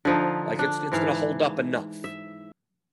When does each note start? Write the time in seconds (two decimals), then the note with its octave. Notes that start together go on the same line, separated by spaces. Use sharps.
0.05 D3 F3 D#4
0.59 D4
0.92 G#2 E3 F5
2.04 E5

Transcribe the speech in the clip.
like it's it's going to hold up enough.